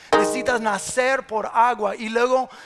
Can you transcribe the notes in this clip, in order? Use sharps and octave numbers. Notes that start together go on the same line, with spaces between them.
D#3 G#3 D#4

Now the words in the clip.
Necesitas nacer por agua y luego